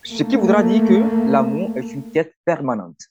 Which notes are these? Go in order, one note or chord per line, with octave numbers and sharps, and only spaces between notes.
A3 A#3